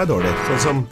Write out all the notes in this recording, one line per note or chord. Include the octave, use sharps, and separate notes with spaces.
G#2 B2 E3 F#3 G#3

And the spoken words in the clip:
være dårlig, sånn som